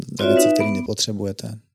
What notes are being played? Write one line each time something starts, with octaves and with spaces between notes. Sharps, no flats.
C4 F4 F#4 C#5 D5 E5
D#4 B4 E5
B3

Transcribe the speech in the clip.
za věci, které nepotřebujete.